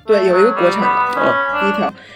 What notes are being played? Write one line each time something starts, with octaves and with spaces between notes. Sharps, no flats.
A3
F#3
G3
B3
C#4
D4